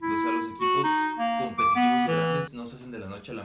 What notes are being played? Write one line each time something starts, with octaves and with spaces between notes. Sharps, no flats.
E4
F#4
D#4
A#3
D6
B3
E3